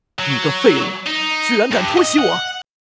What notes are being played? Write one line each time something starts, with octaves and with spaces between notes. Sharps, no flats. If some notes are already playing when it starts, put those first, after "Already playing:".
F#3
D#4
G2
D#5
F#5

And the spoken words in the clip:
你个废物，居然敢偷袭我！